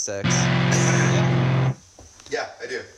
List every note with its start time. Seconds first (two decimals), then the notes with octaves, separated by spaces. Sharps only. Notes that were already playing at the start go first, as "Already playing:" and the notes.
0.25 C2 F3